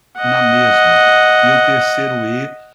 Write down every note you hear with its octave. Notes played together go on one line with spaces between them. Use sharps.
D#5 F#5